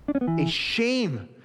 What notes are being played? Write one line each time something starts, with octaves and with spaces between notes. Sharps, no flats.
D4
C#4
B3
E3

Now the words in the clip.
a shame,